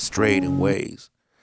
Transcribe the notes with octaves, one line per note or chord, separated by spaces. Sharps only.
F#2 C#4
C#3 F#3